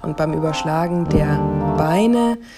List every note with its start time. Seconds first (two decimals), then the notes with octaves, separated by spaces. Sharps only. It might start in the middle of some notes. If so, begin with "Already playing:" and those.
Already playing: A#3 C4 D4
0.46 C4
0.52 D4
1.06 D#2 D3 G3
1.34 D4
1.61 A#3
1.68 A3
1.75 A#3
1.88 D#4
2.15 D#4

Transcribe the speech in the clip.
Und beim Überschlagen der Beine